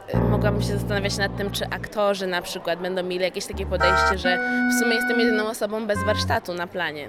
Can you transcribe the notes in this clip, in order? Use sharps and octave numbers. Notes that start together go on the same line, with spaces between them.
A#1 B2
D2
A#4 E5 G5
B3 F#5
F#2 C5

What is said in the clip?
E, Mogłabym się zastanawiać nad tym, czy aktorzy na przykład będą mieli jakieś takie podejście, że w sumie jestem jedyną osobą bez warsztatu na planie.